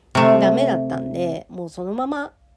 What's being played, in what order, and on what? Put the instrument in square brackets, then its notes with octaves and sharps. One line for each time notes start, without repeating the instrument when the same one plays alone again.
[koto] C3 A3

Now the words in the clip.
ダメだったんでもうそのまま